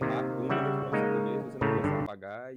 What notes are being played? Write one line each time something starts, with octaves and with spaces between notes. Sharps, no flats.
C3 D#3 A#3
C#3 G3 E5 F#5
C#3 G#3 A#3 D#4
A2 C#3 A3 A#5
G2 D3